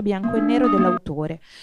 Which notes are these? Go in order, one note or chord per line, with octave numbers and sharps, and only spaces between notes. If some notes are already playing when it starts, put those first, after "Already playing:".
A#3
D4
D#6
A#3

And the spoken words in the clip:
bianco e nero dell'autore,